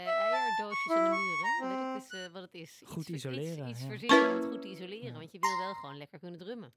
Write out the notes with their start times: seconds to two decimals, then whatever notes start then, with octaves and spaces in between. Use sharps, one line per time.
0.06 E5
0.33 A5
0.71 C#6
0.89 E4
1.12 C#6
1.44 A#5
1.60 C4
2.11 F#6
4.09 A#3 C#4 E4 B4 A5 C#6
5.43 A#5 C6